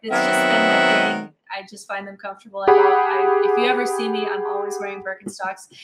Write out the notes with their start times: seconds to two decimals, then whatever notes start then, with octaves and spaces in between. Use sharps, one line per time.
0.11 D#3 F#3 B3 C4 E5 F#5
2.67 G4 G#4 F#5 B5